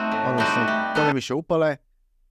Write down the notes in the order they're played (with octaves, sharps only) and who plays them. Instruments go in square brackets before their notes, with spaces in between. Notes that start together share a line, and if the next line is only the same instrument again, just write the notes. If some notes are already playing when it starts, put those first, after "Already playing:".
Already playing: [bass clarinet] A3 [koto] C4 D#4 F#4
[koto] A2
G3 C4 D#4 F#4
[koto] G3 [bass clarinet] A3
[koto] B3 D#4 A4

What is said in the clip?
odnosno, više upale,